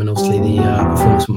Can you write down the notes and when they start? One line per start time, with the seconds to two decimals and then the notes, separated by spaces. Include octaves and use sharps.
0.16 G3 G4
0.37 F#1
0.57 E2 F#4
0.79 E2
1.00 G3 G4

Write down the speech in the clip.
and obviously the uh, performance from